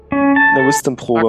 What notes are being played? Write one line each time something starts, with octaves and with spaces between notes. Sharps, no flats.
C#4
A5
A4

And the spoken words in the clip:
Eine Wisdom-Probe.